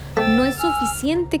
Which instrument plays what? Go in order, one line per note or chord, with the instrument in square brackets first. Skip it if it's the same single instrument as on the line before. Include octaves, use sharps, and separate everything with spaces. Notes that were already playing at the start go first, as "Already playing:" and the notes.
[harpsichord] A3 [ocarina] C5 [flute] G5 [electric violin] E6 A6
[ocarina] G#5 [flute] E6 [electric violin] F6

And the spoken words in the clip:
no es suficiente